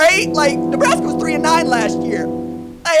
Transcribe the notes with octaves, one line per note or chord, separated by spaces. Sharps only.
G2 E3 F3 B3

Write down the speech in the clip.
right, like Nebraska was three and nine last year. I,